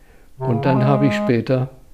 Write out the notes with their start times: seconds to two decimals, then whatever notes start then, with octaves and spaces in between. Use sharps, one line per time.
0.40 C3
0.52 C#3
0.64 F3
0.76 G#3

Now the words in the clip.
Und dann habe ich später